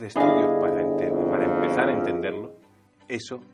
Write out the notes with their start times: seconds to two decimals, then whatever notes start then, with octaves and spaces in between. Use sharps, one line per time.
0.16 G1 D4 E4 G#4 D#5 F5
1.06 F2